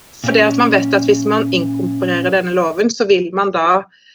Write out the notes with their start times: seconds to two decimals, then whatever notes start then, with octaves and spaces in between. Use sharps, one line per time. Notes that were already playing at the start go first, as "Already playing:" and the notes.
0.24 A#2 C#4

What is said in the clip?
fordi at man vet at hvis man inkorporerer denne loven, så vil man da